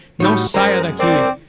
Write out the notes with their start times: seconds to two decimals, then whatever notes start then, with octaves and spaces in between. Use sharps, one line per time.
0.20 A2 G3 D#4 F#4 C#5
0.54 F#2 G#3 A#4 C5 A#5
0.99 C4 A#4 D5